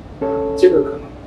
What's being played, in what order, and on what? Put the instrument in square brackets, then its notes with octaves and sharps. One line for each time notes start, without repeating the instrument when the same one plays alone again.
[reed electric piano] C#4 A4 C#5